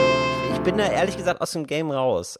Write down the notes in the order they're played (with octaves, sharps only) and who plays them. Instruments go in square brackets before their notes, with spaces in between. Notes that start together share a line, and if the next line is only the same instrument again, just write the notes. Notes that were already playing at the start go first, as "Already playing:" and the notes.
Already playing: [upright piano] D2 C3 F3 A3 C4 [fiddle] C5
[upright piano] D2 C3 F3 A3 C4